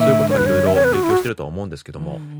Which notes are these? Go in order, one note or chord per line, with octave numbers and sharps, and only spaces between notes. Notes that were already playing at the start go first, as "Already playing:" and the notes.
Already playing: E5
C#5
B4
C#5
E5
C#5
B4
F#4
E4
F#4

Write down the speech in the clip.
そういうことがいろいろ影響してるとは思うんですけども、